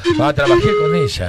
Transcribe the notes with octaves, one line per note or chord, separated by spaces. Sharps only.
F4
D#4
F4
G#4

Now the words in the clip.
Ah, trabajé con ella.